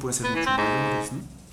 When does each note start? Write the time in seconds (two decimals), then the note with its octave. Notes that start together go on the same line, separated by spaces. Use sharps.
0.24 B3
0.35 E3
0.46 C4
0.58 G#2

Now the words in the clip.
pueden ser mucho mayores. ¿no?